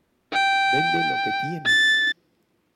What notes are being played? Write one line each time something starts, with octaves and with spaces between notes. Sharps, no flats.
G5
A6